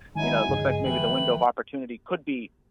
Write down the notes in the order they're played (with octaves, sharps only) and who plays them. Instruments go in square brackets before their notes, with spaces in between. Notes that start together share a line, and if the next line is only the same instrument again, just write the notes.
[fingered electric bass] D#3 G#3 [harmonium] F#3 D#4 E4 [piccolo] G#5
[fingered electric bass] G2 C#3 F3 [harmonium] G#3 G#4
[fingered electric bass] D#3 F3 F#3 [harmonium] A3 B4 G5 [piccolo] F#7